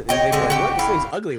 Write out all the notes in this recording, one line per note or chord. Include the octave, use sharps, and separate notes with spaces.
C#5 D#5 G5
D3 G#3 C4 D4
F#4 G4 G5
E4 F5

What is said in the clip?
And they'd be like, what? This thing's ugly.